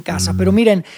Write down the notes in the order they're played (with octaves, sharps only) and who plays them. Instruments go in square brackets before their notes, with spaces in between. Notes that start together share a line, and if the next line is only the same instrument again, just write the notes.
[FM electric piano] F#2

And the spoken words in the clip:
casa. Pero miren,